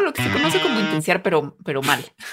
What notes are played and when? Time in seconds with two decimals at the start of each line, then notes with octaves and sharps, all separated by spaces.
0.19 B2
0.27 G2
0.35 B3
0.43 E3
0.52 D#3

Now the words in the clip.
Lo que se conoce como intenciar, pero, pero mal.